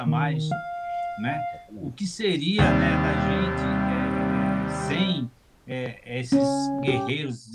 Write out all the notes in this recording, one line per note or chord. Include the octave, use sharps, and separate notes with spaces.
D#3
F5
D#2 C3 G3
C#4
G4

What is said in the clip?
a mais, né? O que seria né, da gente é, é, sem é, esses guerreiros,